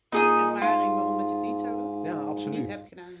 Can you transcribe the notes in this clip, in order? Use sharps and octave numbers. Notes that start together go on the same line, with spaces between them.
A#2 D#4 G#4 D#6
G#2 F4